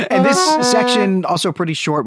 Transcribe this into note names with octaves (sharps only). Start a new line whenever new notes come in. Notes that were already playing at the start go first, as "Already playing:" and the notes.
C4
C#4
F#4
D#4
B3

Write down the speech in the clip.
And this section also pretty short.